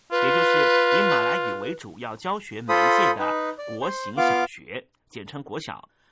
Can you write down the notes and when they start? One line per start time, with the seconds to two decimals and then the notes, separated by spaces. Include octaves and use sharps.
0.12 F4 B4
2.69 F4 A4 C5 B5 D#6
3.19 D#4 B4
3.58 D5
3.82 C5
4.17 B3 F4 F5 D6